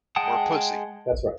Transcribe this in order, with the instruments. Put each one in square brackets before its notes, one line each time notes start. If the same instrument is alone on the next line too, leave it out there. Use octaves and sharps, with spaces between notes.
[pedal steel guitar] G#3 F#5 G5 A5 D#6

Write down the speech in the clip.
or pussy, that's right.